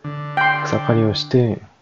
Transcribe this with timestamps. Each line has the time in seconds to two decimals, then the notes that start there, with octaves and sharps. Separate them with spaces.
0.04 D3
0.37 G5 C6